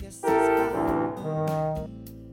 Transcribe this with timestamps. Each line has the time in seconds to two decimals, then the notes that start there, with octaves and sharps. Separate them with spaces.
0.24 E4 G4 A4 A#4
0.73 A1 D2 G2 E3
1.23 D#3